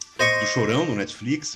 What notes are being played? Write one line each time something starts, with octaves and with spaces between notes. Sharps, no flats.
C5 D#5 C6 C#6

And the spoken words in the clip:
do Chorão no Netflix.